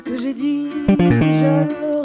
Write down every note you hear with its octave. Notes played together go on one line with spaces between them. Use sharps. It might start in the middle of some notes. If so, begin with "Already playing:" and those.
G3
F3
A#2
D#3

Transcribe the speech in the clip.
que j'ai dit, je le